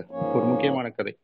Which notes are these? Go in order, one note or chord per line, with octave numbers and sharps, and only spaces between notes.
G#2 F3 A#3 C#4 C#5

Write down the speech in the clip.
ஒரு முக்கியமான கதை.